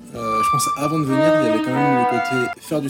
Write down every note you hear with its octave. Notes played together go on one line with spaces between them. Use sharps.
D6
D#4 D#5
B3
F5